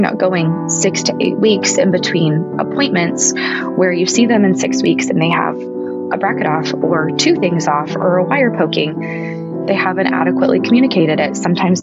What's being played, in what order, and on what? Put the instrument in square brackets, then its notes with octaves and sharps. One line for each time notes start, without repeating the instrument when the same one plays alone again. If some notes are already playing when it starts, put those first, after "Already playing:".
Already playing: [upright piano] E3 B3 D4
E3 B3 D4
B2 G3 B3 D4
B2 G3 B3 D4
D3 F#3 A3 D4
D3 F#3 A3 D4
F#3 C4 E4
F#3 C4 E4
C3 G3 C4 E4
C3 G3 C4 E4
F#3 B3 D4
F#3 B3 D4
D3 F#3 C4
D3 F#3 C4
E3 G3 D4
E3 G3 D4
E3 A3 E4
E3 A3 E4
C3 F#3 C4 E4
C3 F#3 C4 E4
A2 G3 C4 E4
A2 G3 C4 E4
A2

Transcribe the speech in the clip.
not going six to eight weeks in between appointments where you see them in six weeks and they have a bracket off or two things off or a wire poking they haven't adequately communicated it. Sometimes